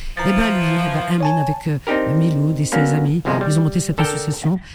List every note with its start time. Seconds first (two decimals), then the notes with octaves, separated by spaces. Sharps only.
0.17 E3 F3 A#5 A6
1.21 C#5 G#5 A5
1.87 C4 D4 D#4 G4 A#4
2.72 F#3 A#3 B3 C#4 D4
3.25 G1 C2 C3 F3 G#3
3.41 G3
3.98 D3 A4 A#4 G5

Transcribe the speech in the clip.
Eh ben, lui, Amin, avec euh, Miloud et ses amis, ils ont monté cette association